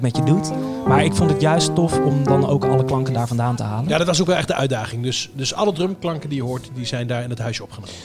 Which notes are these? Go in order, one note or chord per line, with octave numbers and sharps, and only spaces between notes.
D#3
C4
G2 G4
G3 G4
D#3 G4
C4 G4
G2 F#4 G#4
C3 G4